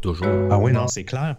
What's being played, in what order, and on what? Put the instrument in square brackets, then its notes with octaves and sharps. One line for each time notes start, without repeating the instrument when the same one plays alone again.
[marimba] G2 G#3 F#4 B4 C#5 E6
D#5 B5 C#6